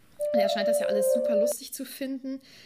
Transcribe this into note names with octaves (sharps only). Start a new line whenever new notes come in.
D5
F5
E5
D5
C5
D5